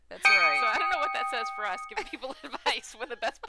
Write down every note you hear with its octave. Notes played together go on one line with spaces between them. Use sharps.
G5 D#6 C#7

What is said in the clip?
That's right. So I don't know what that says for us, giving people advice when the best